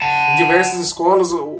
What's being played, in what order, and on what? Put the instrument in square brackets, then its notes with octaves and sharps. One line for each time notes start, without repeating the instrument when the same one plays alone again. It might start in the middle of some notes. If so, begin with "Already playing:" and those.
[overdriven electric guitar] F#5 A5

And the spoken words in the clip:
em diversas escolas.